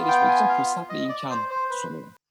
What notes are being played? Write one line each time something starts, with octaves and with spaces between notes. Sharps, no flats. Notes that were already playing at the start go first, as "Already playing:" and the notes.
Already playing: B3 F4
G5
G#5
F5
D#5
D5
C5
C5
B4